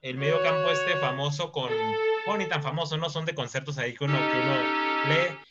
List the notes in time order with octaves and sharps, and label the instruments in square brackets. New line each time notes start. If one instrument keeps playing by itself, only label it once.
[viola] F#4 C#5
[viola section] A4
[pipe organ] C#4 G4 A4 [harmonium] D#4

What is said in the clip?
El medio campo este famoso con, bueno, ni tan famoso, no son de conceptos ahí que uno, que uno lee.